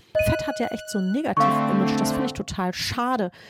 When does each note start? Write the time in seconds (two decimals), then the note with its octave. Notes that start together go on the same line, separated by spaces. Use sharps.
0.15 D#5 F#6 D#7
1.37 D3 A3 C4 F5 C#6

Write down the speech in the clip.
Fett hat ja echt so ein Negativ-Image, das finde ich total schade.